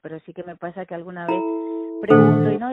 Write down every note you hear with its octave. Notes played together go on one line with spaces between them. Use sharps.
E4 A4 A#5
A#2 D#3 E3 A3 D4 A4 C5 F#5